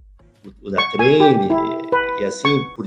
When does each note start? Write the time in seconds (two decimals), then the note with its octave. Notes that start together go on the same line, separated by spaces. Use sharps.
0.78 C#6
0.99 G#5
1.20 G4
1.50 E4
1.92 B4
2.45 C#6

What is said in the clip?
o, da Train e assim por